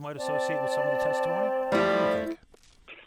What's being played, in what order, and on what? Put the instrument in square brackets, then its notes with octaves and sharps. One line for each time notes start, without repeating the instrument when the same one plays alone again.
[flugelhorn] C4 [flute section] D5 A5
[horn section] F3 G3 [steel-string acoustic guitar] A3 E4